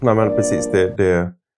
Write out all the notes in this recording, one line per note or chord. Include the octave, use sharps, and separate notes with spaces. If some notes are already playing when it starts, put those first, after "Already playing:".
G2 F3 A#3 D4 D5